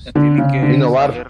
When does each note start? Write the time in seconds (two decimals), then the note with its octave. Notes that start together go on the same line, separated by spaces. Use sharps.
0.15 D3
0.38 C#3
0.62 D3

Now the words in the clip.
tienen que Innovar.